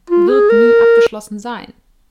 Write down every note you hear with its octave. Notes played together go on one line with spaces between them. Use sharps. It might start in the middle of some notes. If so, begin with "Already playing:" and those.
F4
G#4
A#4